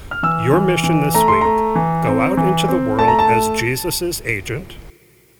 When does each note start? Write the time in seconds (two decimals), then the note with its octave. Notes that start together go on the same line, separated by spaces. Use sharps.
0.11 F6
0.23 E3 E6
0.53 E3
0.84 E3
1.14 A3 A#5
1.28 C6
1.41 A3 A#5
1.75 E3
2.07 C4
2.37 E3
2.68 C4
2.99 A3 A5
3.08 A#5
3.19 A5
3.29 A3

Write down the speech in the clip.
Your mission this week go out into the world as Jesus' agent,